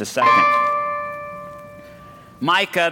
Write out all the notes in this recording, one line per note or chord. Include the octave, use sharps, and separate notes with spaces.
D5 C6